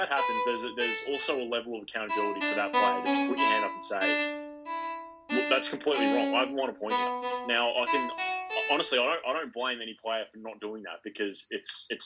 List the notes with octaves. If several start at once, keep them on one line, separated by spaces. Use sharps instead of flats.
B4
A4
A4
E4
D4
B3
C#4
E4
D4
E4
D4
C#4
B3
B3
E4
F#4
A4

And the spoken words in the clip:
that happens, there's a, there's also a level of accountability for that player just to put your hand up and say, "Look, that's completely wrong. I haven't won a point here." Now, I can honestly, I don't I don't blame any player for not doing that because it's it's